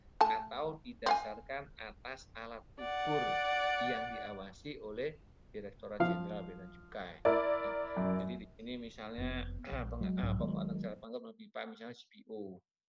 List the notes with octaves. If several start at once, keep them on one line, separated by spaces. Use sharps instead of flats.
A3 G#5 A5
C4 F5 G#5
D5 F#5
F3 F5
E4 A#4 D5
F#2
F1 B3
A#1
F#3 G#3
B1 G#2 F#3 D4
D#3 F#3 G#3 B3